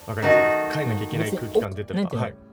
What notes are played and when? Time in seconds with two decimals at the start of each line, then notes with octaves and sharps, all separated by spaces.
0.22 D#3 A3 D#4 F#4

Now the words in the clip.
わかりますわかります。帰んなきゃいけないうん空気感出てるはい